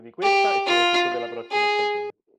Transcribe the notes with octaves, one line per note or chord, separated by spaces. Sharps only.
G4
F4
G#4